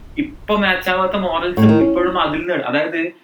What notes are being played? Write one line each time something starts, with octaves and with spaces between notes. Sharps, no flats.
A2
D#3
C#4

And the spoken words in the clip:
ഇപ്പൊ മാച്ച് ആവാത്ത മോറൽസ് ഇപ്പോഴും അതിൽ നിന്ന് അതായത്